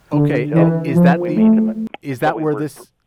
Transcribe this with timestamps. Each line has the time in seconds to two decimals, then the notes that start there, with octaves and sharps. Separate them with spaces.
0.13 D3
0.54 E3
0.95 F3
1.37 A3